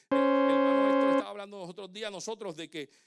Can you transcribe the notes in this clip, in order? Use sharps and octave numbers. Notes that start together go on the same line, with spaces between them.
C#4 C5